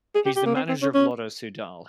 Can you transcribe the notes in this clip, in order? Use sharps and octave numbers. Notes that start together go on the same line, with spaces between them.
G#4
G4
G4
A#3
C4
C4
C#4
C#4